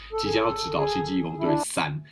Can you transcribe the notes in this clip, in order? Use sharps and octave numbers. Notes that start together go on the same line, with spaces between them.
A4
G#4
A4
G#4
E4
D4